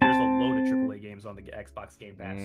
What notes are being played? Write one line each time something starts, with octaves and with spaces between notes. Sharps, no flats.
C4 A5